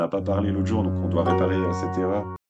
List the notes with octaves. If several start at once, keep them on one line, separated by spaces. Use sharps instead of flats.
F#2
F#4 A#4